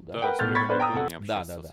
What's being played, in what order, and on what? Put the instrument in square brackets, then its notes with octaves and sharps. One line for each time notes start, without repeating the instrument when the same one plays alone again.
[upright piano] A#4 B4 F#5 G5
B1 A2 B3 F6 G6 A6
B5 C#6 G#6 A6 B6
B3 D4 B4 C5
G5 A#5 D#6 E6
F1 A4 F#5